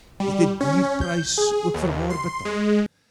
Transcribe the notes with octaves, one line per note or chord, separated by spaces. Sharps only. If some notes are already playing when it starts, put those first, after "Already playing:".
G3
C#4
G6
G#4
D#2
C6
G#3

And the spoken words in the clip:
het 'n dierprys ook vir haar betaal.